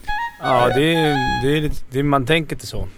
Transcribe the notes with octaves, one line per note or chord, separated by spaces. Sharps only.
G#5
A#5
F#5
E5
F#5
F#5
G#5
F#5
G#5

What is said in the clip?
Ja det, är, det, är lite, det är, man tänker inte så.